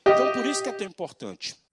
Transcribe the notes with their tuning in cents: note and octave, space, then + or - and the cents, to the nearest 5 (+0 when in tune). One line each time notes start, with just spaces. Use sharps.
G4 +0 D#5 +0